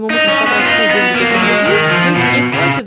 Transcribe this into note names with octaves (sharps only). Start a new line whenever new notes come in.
D#4
C#4
B3
F4
D#4
B3
A#3
F#3
G#3
D#3
F3
B2
C#3